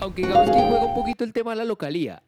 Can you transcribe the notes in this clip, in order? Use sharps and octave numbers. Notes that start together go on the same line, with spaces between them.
F#4
F5
G#4
G5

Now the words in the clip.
Aunque digamos que juega un poquito el tema de la localía.